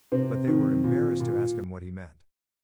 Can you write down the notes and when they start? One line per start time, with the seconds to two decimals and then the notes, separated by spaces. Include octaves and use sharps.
0.12 C3 C4
0.47 D#3
0.84 A#2
1.20 A#2